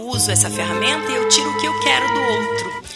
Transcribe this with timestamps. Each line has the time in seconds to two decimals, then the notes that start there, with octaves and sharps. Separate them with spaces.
0.13 G#2
0.54 A4 C5
1.11 B5
1.79 A2 A#4